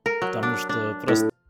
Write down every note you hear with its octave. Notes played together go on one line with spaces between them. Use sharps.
A#4
F#3
D4
D4
A2